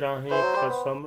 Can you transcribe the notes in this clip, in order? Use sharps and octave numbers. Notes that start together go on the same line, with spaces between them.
E3 C5
F#3
G3
B3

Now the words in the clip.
ਰਾਹੀਂ ਖਸਮ